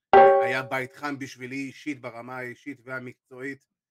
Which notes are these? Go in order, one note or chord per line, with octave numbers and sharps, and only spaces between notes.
G4 C#5